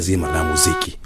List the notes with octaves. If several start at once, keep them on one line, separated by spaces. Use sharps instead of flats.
F#4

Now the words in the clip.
zima la muziki